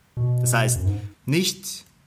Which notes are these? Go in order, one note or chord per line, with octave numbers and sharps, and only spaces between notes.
B2
F#2
G#2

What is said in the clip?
Das heißt, nicht